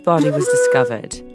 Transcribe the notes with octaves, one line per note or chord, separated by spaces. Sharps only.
D4
C5
D#5
F#4
B4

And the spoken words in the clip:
body was discovered,